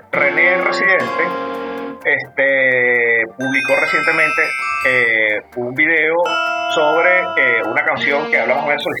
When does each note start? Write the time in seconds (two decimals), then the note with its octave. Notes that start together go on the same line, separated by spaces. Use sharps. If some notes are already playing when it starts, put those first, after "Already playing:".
0.14 F3 C4 C#5
1.00 A#3 C#4 C5
3.41 G6
3.54 D#7
3.68 C7
3.88 E6
4.03 D7
4.19 E7
4.44 C#7
4.62 D6
4.81 C7
6.26 E4 F5 E6 F6 E7
7.97 A#3